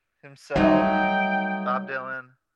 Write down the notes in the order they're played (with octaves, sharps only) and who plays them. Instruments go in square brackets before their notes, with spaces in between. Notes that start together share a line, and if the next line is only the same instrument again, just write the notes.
[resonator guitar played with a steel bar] F#3 A3 D#4 [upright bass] G3 [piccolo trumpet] G5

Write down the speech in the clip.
himself, Bob Dylan.